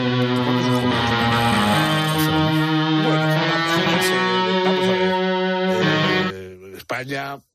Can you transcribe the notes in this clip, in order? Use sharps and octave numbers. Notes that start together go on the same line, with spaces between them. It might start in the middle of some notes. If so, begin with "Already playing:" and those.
Already playing: B2
A#2
A#2
A#2
G#2
D#3
E3
F#3
E3
F#3
D#3
F#3